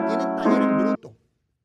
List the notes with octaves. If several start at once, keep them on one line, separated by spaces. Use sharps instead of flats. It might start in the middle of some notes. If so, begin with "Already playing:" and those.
Already playing: F#3 A3 C#4 E4 A4
G#3 C4 D#4